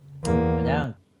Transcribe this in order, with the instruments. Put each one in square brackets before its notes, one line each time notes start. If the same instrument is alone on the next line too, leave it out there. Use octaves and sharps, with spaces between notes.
[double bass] E2 A#3